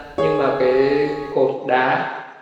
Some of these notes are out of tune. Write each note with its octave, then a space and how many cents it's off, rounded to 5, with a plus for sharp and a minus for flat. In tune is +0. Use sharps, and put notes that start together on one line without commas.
G#4 +0 C#5 +0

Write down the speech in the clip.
Nhưng mà cái cột đá